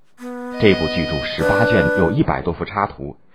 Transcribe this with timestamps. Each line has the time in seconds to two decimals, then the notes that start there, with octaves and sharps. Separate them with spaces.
0.19 B3
0.54 D#5
1.40 D4 B4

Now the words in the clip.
这部巨著十八卷，有一百多幅插图，